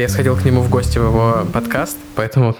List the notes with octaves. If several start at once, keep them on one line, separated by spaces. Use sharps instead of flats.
G2
F#2
G2
D1
C#2
A#2
F3
A#3
D4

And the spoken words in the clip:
я сходил к нему в гости в его подкаст, поэтому